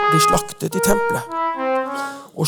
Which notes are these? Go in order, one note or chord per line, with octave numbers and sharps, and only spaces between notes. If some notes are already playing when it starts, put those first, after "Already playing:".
Already playing: G#4
A#4
E4
C4
C#4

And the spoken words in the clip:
blir slaktet i tempelet. Og